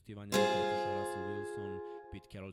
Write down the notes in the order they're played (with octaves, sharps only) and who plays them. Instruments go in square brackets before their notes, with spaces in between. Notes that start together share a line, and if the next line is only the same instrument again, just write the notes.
[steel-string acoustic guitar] F4 G#4 C5